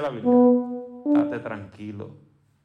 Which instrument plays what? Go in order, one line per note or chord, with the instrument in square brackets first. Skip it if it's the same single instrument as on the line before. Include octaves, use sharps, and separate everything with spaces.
[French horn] B3
D4